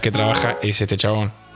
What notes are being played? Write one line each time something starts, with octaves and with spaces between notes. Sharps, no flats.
C#4 G#4
C#5
F#3 B4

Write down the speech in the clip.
que trabaja es este chabón.